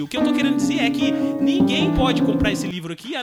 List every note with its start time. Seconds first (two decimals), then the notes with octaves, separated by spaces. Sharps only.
0.16 D#4
0.21 B3 D4
0.41 C#3
0.60 C#3
0.81 C#3
1.00 C#4 D#4
1.20 C#4
1.40 C#4
1.60 G3
1.72 D#4
1.80 E3 D4
2.00 C#3 C#4
2.13 B3
2.20 C#3 C4
2.40 C#3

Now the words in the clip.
O que eu tô querendo dizer é que ninguém pode comprar esse livro aqui a